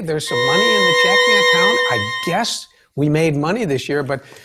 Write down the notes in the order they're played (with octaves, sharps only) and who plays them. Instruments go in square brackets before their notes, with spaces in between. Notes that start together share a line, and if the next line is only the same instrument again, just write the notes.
[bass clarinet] B4 [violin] C6 A#6